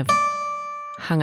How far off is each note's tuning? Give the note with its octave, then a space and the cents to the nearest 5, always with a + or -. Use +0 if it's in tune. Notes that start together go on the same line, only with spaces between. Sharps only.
D5 -5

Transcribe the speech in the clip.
of hung